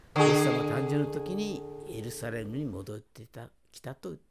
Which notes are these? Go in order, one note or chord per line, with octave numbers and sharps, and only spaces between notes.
D3 G#4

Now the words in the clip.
イエス様誕生の時にエルサレムに戻ってたきたと